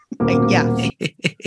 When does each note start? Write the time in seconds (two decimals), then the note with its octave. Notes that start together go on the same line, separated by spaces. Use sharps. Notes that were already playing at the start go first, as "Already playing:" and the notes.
0.20 D#1 B2 A#3 D6